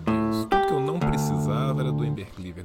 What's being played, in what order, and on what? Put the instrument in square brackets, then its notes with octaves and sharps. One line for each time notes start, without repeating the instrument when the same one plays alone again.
[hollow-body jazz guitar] A2
G4
D2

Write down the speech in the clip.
Deus. Tudo que eu não precisava era do Embercleaver